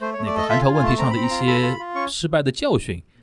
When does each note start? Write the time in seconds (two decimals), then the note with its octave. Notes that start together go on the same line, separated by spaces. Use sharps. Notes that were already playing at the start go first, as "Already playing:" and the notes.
0.01 A3 C5
0.14 C#5
0.18 A3
0.26 D5
0.35 A4 D#5
0.50 F4 E5
0.62 G#5
0.66 F4
0.74 G#5
0.82 A3 A5
0.98 C4 A#5
1.11 C4 B5
1.23 A#5
1.30 F4
1.47 A4 B5
1.63 F4
1.79 F4
1.95 C#4 C#6